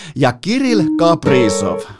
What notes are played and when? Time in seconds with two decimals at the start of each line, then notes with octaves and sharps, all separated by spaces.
0.67 D#4
1.26 G3 A4 A#4 C#5